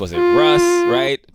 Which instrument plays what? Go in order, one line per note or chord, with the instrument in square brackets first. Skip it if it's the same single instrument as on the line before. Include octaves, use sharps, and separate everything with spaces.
[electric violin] F4